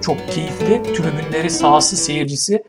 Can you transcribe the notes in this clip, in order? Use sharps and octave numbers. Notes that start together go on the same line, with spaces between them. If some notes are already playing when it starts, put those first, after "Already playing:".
Already playing: G2
F#3
B3
F#3
G2 B3
A3
G2
F#3 A3
G3 B3
E3
B3 D#4
F#2
D#4
F#2 C4 E4
G3
E3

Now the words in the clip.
çok keyifli. Tribünleri, sahası, seyircisi